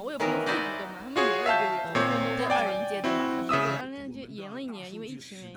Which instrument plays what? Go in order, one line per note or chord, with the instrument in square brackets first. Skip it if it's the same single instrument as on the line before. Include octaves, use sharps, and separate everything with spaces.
[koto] D#3 E3 F#3 B3 A#4
D#4 E4 F#4 C5 D5 D#5
[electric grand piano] F4 F#4 G#4 C#5
E5 F5 A5 G6
A#2 C4 C#5
D5 G5 G#5
C4 E4 F#4
C#3 E5 D#6 E6